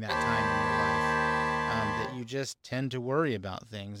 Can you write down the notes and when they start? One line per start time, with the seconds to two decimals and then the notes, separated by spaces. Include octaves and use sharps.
0.09 D#2 G4 C5 C#5 A5 B5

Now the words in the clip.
that time in your life. Um, that you just tend to worry about things.